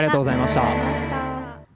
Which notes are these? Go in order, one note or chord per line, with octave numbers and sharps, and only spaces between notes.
D#2 D3 D#3 A3 D4 E4